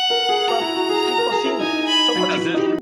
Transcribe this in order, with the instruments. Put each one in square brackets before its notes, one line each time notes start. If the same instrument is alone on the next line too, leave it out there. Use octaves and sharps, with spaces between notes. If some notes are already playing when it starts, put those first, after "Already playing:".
Already playing: [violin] F#5
[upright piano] A#4
G#4
[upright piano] F#4 [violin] A#5
[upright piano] E4
F#4
G#4
F#4
A#4
G#4
E4
[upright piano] D#4 [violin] G#5
[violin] B5
[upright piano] F#3
E3
D#4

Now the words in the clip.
Pra, tipo assim, só para dizer que teve.